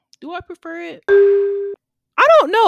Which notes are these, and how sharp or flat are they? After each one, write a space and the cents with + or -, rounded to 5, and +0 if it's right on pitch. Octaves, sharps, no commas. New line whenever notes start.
G4 +35